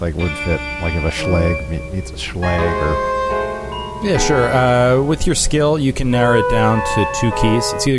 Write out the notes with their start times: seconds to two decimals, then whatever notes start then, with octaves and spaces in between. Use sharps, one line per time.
0.19 D4 D7
1.17 D#3 C#5
2.43 E3 G#5 C#6 A#6 C7
2.58 G#3 F#4 C5 D#6
3.29 G#3 A3 F#4
3.72 B5
4.15 D#3 B3 G#4 A5 B6
6.11 B4
6.69 C#5 A5
7.30 G#4 B4 D#5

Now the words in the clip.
like would fit. Like if a Schlage me- meets a Schlage, or Yeah, sure. Uh, with your skill, you can narrow it down to two keys. It's either